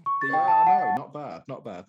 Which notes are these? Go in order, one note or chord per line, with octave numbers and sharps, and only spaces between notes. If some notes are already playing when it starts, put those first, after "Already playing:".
C#6
A6
G5
A5
F#5
A6